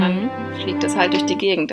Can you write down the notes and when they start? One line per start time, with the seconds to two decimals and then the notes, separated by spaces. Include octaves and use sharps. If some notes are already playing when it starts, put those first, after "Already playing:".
0.13 G2 E3 G3 C4
0.66 D4